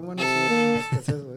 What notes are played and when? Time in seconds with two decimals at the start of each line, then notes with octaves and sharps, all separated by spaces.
0.18 C3 A4
0.49 A#3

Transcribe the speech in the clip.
Bueno, sí, ahí miras qué es eso.